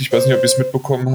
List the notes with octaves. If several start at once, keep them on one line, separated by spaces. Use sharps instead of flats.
C5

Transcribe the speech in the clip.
ich weiß nicht, ob ihr es mitbekommen